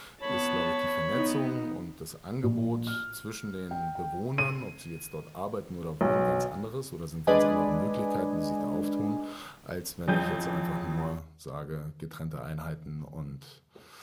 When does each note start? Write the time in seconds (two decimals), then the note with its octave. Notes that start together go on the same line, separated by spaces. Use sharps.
0.22 B3 C#5 A5 B5
1.12 B3 D#4
2.43 A#1
2.87 F6
3.71 G5
3.95 G5
4.38 D#7
6.01 B1
7.27 G#3 D4 B4 D5 D#5 G#5
10.08 A1 F2 G#4 G6 D#7